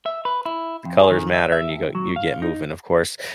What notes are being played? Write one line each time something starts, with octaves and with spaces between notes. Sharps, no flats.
E5
B4
E4
F2
G#4
D#3
E5
E5
D#2
F#3
F5
D#4